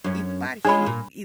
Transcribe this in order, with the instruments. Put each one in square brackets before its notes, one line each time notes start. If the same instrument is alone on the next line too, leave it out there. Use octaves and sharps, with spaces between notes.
[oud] F#2 C#4
[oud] G#3 C#4 F4 [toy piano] D4 B5
[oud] A#2